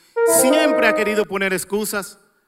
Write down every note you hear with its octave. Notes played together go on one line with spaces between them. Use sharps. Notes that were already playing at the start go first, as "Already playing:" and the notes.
A#4
E4
C4
D#4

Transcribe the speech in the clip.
siempre ha querido poner excusas